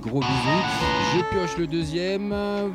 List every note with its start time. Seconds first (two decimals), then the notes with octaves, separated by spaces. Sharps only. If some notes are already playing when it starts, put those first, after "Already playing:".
0.22 D#2 A2 F#4
0.47 D#5 A#5
0.63 F#5
0.81 B4 A#5 C6
1.19 A4